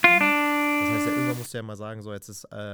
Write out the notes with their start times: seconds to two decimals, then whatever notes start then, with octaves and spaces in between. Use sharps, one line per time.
0.04 F4
0.21 D4